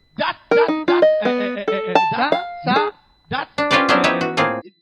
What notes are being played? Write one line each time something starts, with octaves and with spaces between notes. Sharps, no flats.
A#4
D#4
F4
D#5
B3
A4
A5
F5
G#4
D4
C#4 F4 G4 B4 C5 D5
B3 C#4 D4 E4 A#4 C5
D#4 E4 G4 B4 C#5 E5
F#4
A2 A#3 C4 F4 G#4